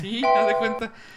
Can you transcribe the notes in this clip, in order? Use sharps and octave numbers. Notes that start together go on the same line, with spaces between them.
B4 E5 G5 C6